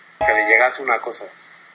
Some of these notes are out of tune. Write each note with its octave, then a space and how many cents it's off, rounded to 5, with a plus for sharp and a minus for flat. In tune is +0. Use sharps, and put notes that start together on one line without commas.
E5 -45 G#5 +0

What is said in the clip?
que le llegase una cosa.